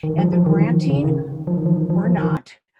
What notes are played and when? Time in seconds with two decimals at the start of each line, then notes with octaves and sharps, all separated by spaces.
0.03 D#3
0.18 F3
0.33 F3
0.46 D#3
0.55 F3
0.62 D#3
0.71 F3
0.79 D#3
0.90 C#3
1.04 D#3
1.47 F3
1.56 D#3
1.66 F3
1.76 D#3
1.90 F3
2.05 F3
2.18 D#3